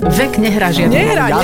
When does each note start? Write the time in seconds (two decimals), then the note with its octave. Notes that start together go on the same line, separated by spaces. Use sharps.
0.02 F#3 G#4 F#5
0.15 B2
0.41 D#3
0.62 C#3
0.76 A#2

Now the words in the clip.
Vek nehrá žiadny Nehrá, rolu.